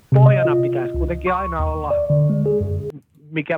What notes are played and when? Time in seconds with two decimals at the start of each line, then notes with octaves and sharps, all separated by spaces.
0.12 C3
0.26 D#5
0.45 F4
0.94 C#2
1.27 C#6
1.59 D#2
1.90 D5
2.10 D3
2.30 G#3
2.46 G#4
2.60 F#2